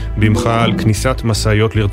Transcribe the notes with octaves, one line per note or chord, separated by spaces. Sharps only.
G3 A#3
B3 D#4 F4 G4 B4 A5
B3 D5 G#5
B2 F3 G3
G#1 F3 E4